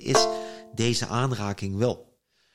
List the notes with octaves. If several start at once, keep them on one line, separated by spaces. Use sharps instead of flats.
A3 F4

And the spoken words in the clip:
is. Deze aanraking wel.